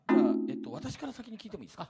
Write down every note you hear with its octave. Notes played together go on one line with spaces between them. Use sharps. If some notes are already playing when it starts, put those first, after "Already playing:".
A3 C4 C#4 D#4 F4 F#4